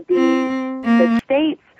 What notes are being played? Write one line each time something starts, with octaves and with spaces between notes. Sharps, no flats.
C4
A#3